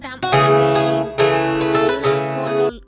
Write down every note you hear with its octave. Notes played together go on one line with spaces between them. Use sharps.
F#4
C#3 E3 A3 G#4
G#4
C#3 E3 A3
B4
A4
B4
C#3 E3 A3 A4
G#4